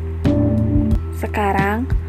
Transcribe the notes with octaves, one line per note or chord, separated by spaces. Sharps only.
A2 D4
A2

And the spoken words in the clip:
Sekarang